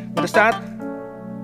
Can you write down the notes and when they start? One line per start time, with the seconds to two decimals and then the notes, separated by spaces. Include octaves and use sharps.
0.17 D3 D4
0.34 E3 E4
0.52 G3 G4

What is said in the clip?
Maar er staat: